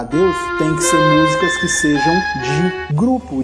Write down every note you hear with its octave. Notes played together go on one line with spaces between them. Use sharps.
F4
C5
A6
G#5
F#4